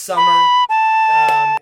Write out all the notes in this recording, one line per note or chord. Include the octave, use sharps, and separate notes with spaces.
B5
A5